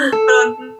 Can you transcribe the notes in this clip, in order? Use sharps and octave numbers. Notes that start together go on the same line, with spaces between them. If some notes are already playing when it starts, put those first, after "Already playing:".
A4